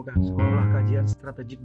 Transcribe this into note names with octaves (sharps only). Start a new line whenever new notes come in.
F#2
G#2